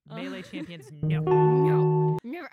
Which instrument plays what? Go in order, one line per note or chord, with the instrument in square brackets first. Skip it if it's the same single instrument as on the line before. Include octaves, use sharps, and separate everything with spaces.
[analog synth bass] D#3
[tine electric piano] F#4 A5